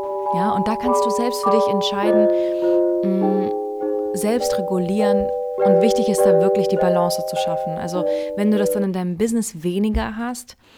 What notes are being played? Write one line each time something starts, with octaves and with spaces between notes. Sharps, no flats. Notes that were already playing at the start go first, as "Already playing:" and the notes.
Already playing: G4 D5 G#5 B5
G4 D5 G#5 B5
G#4 D5 G5 B5 D6
G#4 D5 G5 B5 D6
F4 C5 D#5
F4 C5 D#5
D#4 G#4 C5 G5
D#4 G#4 C5 G5
B4 D5 G5
B4 D5 G5
G4 B4 D5 G5
G4 B4 D5 G5
C5 D#5 G5
C5 D#5 G5
D#4 B4 D5
D#4 B4 D5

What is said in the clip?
Ja, und da kannst du selbst für dich entscheiden, mm, selbst regulieren, und wichtig ist da wirklich die Balance zu schaffen. Also wenn du das dann in deinem Business weniger hast